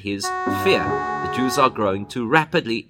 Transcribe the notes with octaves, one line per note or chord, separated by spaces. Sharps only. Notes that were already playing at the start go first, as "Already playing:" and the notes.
F#4
G2
D2 G#4